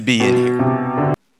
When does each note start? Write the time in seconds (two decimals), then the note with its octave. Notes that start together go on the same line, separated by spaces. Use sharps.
0.20 B2
0.59 C3
0.97 D3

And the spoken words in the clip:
be in here.